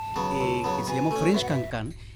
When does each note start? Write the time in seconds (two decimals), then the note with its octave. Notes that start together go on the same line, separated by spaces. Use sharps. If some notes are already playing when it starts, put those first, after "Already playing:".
Already playing: A5
0.16 C#3 F#3 B3
0.40 C#2
0.64 C#3 F#3 B3
0.87 B2 G#5
1.11 A3 C#4
1.35 B2 E5
1.42 F#5
1.50 E5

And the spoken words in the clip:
eh, que se llamó French Cancan,